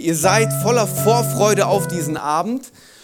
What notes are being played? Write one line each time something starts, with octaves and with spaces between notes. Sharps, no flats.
C#3 E5
F#3
C#3 E5
B3
E3 B4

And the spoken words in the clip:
Ihr seid voller Vorfreude auf diesen Abend